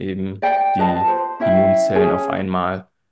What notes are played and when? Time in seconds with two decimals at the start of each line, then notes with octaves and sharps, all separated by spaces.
0.42 D5 G5
0.78 F4 B4 D#5 A5
1.08 C5
1.40 C#4 E4 E5 G5
1.95 C#4 G#4 G#5